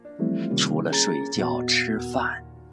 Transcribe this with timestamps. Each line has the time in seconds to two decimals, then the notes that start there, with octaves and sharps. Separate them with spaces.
0.19 E3 F3 G3 A3 C4 E4
0.51 C3 D#3 G3 A#3 C#4
0.90 C#4 G#4 A#5 A6
1.36 E2 A#2 B3 F#4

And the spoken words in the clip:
除了睡觉吃饭，